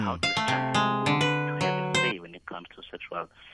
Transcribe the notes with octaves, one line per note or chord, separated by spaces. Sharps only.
F5
A3
C3
G#3
D3
B4
F#3
C5